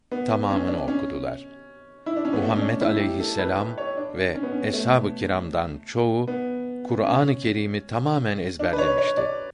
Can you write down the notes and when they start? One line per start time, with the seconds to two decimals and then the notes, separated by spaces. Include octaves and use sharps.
0.11 B3
0.50 C#4
0.68 D4
0.88 C#4
2.06 E4
2.16 D4
2.25 C#4
2.33 B3
2.42 A3
2.56 C#4
2.61 D4
2.81 E4
3.00 G4
3.20 A4
3.39 B4
3.78 C#5
3.97 D4
4.35 C#4
4.43 B3
4.52 C#4
4.74 A3
6.28 B3
7.05 C#4
8.59 D4
8.73 B4
8.78 C#5
8.98 C#5
9.17 D5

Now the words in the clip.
tamamını okudular. Muhammed aleyhisselam ve eshab-ı kiramdan çoğu Kur'an-ı Kerim'i tamamen ezberlemişti.